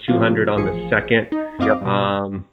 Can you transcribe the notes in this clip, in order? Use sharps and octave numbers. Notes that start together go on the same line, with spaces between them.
C3 F3 A#3 F4
A1 F3 G#4 C#7
D#4
F#2 C4 D#5 F5 D6
G2 B2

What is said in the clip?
200 on the second. Yep. Um,